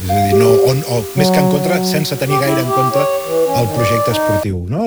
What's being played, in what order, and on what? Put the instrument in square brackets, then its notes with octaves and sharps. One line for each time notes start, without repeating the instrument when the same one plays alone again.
[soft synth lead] F5
G4
[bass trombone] F#3
F#3
[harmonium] G4
E4
G4
C#5
E3
C#4
D#3
D5
D#4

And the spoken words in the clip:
És a dir, no, on, o més que en contra, sense tenir gaire en compte el projecte esportiu, no?